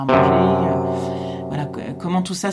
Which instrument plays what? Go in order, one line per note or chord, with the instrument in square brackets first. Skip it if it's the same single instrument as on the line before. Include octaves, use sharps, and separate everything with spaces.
[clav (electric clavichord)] F#2 C3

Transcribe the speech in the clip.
à manger voilà, comment tout ça